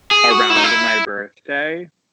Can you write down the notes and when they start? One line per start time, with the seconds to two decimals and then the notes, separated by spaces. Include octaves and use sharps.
0.11 G#4
0.31 F#4
0.50 E4
0.57 D#4
0.64 E4